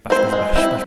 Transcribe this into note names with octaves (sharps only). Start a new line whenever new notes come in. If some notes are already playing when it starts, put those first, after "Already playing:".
C4 E4 C5
G#3
C4 E4 C5